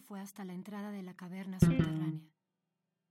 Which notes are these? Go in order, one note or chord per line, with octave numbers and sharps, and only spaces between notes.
E3
C4
D#3